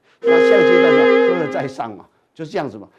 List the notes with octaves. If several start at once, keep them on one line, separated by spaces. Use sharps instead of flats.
C4 G#4 A#4